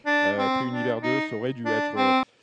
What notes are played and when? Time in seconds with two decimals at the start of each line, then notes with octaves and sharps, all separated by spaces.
0.06 D4
0.39 C4
0.71 D4
1.02 D#4
1.65 D4
1.97 C4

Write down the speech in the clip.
Euh, prix Univers 2, ça aurait dû être euh,